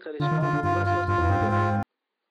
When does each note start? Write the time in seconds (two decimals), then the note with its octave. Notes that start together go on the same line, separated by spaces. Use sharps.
0.20 D3 F4
0.31 D#3
0.42 D3 F4
0.53 D3
0.63 G2 F4
0.86 F4
1.08 G2 F4
1.18 F2
1.29 G2 C4
1.41 G#2
1.51 F4